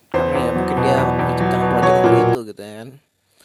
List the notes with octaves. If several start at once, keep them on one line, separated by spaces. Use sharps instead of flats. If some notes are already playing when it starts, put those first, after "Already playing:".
E2 C5
E2
F#3
B2
E2
E2
F#3
B2
F#3 C#5
A#2